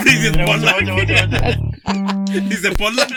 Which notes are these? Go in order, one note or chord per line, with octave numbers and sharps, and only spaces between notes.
D#3
G2
G#1
D1
G3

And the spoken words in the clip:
Dice, ponla. Dice, ponla.